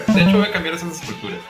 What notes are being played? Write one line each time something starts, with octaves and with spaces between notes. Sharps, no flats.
A3
G3
F3
G3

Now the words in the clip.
de hecho, voy a cambiar esas esculturas.